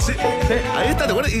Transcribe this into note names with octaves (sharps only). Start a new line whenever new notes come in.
F#5
B3 A5
B3
A5
B1 F#5
E5
F#3